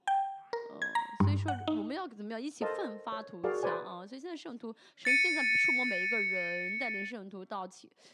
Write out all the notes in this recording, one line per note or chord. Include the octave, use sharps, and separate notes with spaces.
G5
A#4
G#6
A#5
G2
F#5
D#4
A4 A#4 C5 D#5 F5 A5
C#5
F#4 G#4 A#4 D5 F5
B4 C5 D5 G#5
A6 C#7 D#7